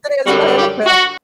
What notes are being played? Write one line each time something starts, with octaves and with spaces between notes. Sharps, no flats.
F#2 D3 G3 F#4
G4
F#4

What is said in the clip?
13 da NFL.